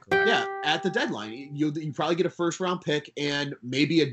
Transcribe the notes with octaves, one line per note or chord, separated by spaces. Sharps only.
G4 G5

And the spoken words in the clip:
Correct. Yeah, at the deadline, you you probably get a first round pick and maybe a